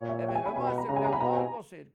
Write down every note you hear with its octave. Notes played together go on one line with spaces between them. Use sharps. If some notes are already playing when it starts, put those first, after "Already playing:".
Already playing: A#2 C#5
E5
G5
G#5
B5
B2 B5
B5
A#5
C#3 A#5
G#5
A#5
B5
B2 A#5
G#5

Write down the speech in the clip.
Evet ve mahsevile ama basir.